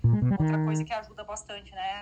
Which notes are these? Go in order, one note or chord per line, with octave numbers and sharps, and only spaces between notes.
A#2
G#3
B2
G3
D#3